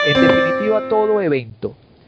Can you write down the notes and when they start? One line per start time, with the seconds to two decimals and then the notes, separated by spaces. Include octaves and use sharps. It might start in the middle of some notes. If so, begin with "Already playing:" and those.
Already playing: D5
0.15 C4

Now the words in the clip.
En definitiva, todo evento